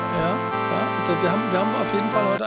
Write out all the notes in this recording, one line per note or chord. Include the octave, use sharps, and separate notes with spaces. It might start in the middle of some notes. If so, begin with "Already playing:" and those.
Already playing: A2 F3 C4 A4
A2 G3 C4 G4
A#2 A3 D4 G4
C3 F3 C4 F4 C5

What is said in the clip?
Ja, ja, wir haben, wir haben auf jeden Fall heute